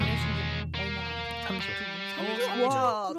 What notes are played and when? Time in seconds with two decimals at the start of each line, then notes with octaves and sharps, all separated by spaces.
0.01 E2 B2 D#3 G#3 C#4
0.75 A#3
1.60 G3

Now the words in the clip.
다녀오신 게 얼마나 되세요? 3주. 두 분. 어, 3주? 삼 와, 주?